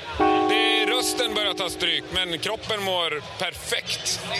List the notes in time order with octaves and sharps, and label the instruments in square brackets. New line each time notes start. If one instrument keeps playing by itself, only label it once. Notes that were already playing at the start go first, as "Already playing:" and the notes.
[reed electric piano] D#4 F#4 G#4 F#5 G5 C#6